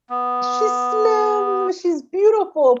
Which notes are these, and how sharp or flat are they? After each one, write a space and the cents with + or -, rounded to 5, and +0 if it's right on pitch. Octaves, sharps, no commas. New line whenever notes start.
B3 +0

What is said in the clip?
she's slim, she's beautiful.